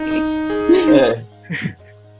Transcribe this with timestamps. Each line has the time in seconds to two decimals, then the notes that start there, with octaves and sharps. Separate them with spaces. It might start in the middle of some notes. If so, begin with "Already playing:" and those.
Already playing: D#4
0.11 D#4
0.50 G#4
0.88 C5